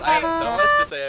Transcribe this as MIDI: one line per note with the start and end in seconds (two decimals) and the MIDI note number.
0.06 0.17 63
0.23 0.43 64
0.44 0.56 58
0.58 0.83 74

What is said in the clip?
I have so much to say